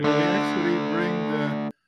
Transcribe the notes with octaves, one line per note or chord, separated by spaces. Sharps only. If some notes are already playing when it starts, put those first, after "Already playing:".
D3 A3 D4